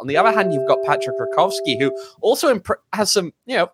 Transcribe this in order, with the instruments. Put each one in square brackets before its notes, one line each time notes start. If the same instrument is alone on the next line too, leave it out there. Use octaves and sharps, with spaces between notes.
[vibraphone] G4 E5